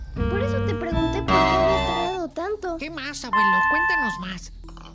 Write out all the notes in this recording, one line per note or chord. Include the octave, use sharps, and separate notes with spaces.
D2 G2 A#3
A#1 C#3 E4 A5
C2 F#2 F3 D#4 E5
A5
A5 C6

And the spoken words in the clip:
Por eso te pregunté por qué habías tardado tanto. ¿Qué más, abuelo? Cuéntanos más.